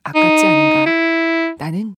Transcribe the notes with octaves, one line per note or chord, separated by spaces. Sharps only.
D#4
E4